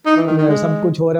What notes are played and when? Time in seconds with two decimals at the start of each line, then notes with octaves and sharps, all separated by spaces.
0.06 D#4
0.16 E3
0.27 D#3
0.38 D#3
0.48 G#3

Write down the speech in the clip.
اور سب کچھ ہو رہا